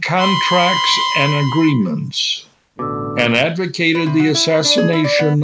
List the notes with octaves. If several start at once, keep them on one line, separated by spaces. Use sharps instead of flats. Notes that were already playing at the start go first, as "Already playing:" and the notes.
B5 C6
A1 B2 D3 D6 E6
B4
C3
F#3
E4
B4
D4
G#4
E4
D5
B3